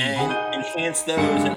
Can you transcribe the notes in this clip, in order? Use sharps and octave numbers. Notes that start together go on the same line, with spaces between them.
G#4 F#5 G#5 B5
D#4 G6 D#7 G7
G2 D3 G#3 F5 G#5 C#7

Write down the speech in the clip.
and enhance those in